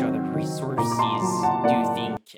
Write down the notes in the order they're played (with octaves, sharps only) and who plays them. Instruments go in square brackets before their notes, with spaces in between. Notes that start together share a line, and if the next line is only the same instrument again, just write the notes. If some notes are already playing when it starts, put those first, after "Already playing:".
Already playing: [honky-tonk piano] D#3 F#3 C4
D#3
A#2 A#5 D6
D6
A5 C6
F#3
F#5 A5
A#3 D5 F#5